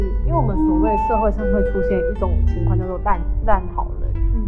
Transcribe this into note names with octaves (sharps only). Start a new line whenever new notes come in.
C3
D#4
A5
B4
B4
D#2
A2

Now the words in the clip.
因为我们所谓社会上会出现一种情况叫做烂烂好人，嗯，